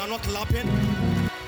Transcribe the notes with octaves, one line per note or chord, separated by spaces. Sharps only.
G1
B1 B2 D3 E3 G3 G#3
G1 C2 C#3 F3 A#3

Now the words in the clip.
are not clapping.